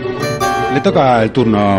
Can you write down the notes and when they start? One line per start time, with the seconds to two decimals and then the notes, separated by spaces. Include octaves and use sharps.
0.20 D2 D5
0.41 C#5 F5 G5 D6